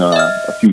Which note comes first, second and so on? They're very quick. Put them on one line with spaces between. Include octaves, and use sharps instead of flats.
E5 D#5 F6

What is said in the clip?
uh, a few